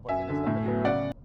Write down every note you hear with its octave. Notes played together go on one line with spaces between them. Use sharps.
F#2 E5 G#5
D3 F#3
A2
F#3 B3
C#3 D5 F#5